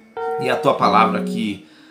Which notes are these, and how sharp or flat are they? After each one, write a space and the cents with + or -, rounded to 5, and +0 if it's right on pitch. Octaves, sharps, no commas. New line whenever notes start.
A#4 -20 F#5 +25
F#3 +0 B3 +10 G#4 -5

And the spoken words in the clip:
e a tua palavra que